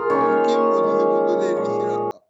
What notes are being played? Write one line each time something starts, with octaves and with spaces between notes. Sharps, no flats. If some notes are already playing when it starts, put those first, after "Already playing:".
Already playing: F4 G#4 A#4
D#3 A#3 C#4 C#5
D#3 G#3 C#4
A#2 F3 G#3 C#5
D#5